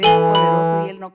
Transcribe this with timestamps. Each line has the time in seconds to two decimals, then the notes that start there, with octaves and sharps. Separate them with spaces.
0.03 E3 A4 G#5 G7
0.35 B5